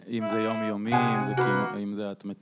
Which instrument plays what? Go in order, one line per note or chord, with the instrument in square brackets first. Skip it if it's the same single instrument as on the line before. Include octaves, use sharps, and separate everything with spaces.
[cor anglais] E4 [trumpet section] E5
[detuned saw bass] C3 [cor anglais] G#3 [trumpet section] D4 G4 G#4 [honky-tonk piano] F#5 G#5
[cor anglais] A#3 [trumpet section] D#4 B4 [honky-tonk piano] F#4